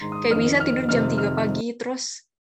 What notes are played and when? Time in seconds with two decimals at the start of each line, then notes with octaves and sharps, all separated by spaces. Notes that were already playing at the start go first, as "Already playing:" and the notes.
Already playing: G#2 D#3 A#5 C6
0.12 D#6
0.31 F2 D#3 F6
0.60 F6
0.89 F2 C3 D#3 F6
1.18 F6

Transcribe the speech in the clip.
kayak bisa tidur jam 3 pagi terus